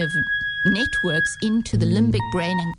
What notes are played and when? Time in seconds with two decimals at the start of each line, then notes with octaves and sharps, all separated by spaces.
0.01 G#6
1.73 A2
2.20 A#5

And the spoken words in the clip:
of networks into the limbic brain and